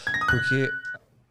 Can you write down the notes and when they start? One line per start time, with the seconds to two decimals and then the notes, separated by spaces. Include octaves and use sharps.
0.07 G#6
0.14 A#6
0.21 D#6
0.28 F#6